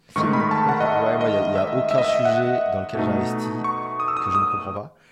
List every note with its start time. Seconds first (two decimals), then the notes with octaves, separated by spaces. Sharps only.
0.16 G#2 D#3 A3 D#4 C#6
0.33 B5
0.51 A5
0.69 F#5
0.80 D#5
0.85 E5
1.21 D#5
1.55 E5
1.91 E5
1.98 D#5
2.05 E5
2.25 F#5
2.95 B2 A3 D#4
3.64 C#6
4.00 D#6
4.08 E6
4.17 D#6
4.35 D#6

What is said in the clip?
finement, ok. Ouais, moi, il n'y a, aucun sujet dans lequel j'ai investi que je ne comprends pas.